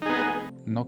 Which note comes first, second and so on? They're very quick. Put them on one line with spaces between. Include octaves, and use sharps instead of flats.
D#4 G#4 B3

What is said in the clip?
No